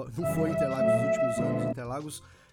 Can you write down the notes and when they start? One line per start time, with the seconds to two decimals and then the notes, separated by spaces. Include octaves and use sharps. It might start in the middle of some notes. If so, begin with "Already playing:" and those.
0.22 F#2 C#3 E3 G3 E5
0.51 E5
0.79 A#2 F#3 A3
1.36 D#2 D3 F3 G#3 B3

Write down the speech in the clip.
não foi Interlagos nos últimos anos. Interlagos